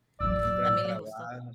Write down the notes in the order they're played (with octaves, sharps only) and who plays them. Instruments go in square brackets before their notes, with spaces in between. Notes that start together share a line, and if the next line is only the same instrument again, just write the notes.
[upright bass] A2 F#3 [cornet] D5 [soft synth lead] E6